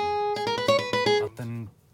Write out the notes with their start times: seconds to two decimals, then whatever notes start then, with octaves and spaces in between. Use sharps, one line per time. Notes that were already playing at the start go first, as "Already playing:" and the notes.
Already playing: G#4
0.36 G#4
0.47 A#4
0.58 B4
0.68 C#5
0.79 B4
0.93 B4
1.06 G#4